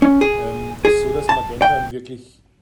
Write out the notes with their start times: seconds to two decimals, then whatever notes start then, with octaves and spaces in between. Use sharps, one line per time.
0.02 C#4
0.21 G#4
0.85 G#4
1.29 A5
1.62 G5